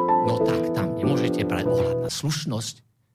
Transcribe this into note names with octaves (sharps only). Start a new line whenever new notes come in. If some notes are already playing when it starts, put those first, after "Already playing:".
Already playing: F3 C4 F4 A4 B5
A5
B4
E3 B3 E4 A4
F3 B3 D4 G4
B2 B3 E4 B4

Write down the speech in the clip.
no tak tam nemôžete brať ohľad na slušnosť.